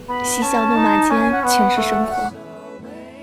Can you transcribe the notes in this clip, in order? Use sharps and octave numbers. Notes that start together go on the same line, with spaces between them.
B3 B5
C#4 A5
D#4
C#4 G#5
G#5
F#5
B3 F#5
A3
F#5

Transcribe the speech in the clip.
嬉笑怒骂间全是生活。